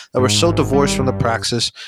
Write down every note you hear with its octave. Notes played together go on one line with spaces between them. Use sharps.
G#2
G#1
G3
G2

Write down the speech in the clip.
that were so divorced from the praxis